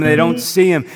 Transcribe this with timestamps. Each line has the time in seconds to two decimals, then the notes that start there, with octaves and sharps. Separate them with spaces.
0.04 B2 B3
0.18 A#3
0.29 B3